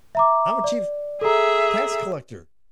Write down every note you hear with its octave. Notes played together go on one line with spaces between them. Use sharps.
E5 A#5 D6
D5
G#4 A4 E5 A#5